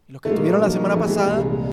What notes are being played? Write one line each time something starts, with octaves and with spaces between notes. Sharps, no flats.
A3
A#2 F#3 G#3 A#3
D3 F3 A#3 D#4 F#4
G#2 E3 G3 A3
G#3
C2 A#2 G3 G#3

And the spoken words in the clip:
Los que estuvieron la semana pasada